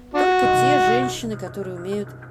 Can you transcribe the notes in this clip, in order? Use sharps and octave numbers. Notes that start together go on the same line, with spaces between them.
D4 F#4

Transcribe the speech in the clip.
только те женщины, которые умеют